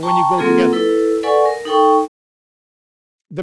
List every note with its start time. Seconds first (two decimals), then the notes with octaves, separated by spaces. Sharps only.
0.03 G5 A5 A#5 C#6
0.38 F#3 A#3 C4 F4 G#4 A4
0.73 E4 A4 B4
1.23 A4 B4 D5 F#5 G#5 C#6
1.46 A#4
1.65 D#4 A4 G5 C#6